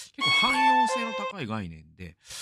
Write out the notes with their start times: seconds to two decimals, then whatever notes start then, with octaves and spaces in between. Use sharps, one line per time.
0.21 C#6
0.55 A5
0.91 C5